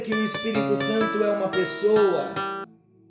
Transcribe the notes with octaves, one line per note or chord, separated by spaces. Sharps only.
D5
D5
C#3
D5
E4
A#4
G3
G3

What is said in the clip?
que o Espírito Santo é uma pessoa?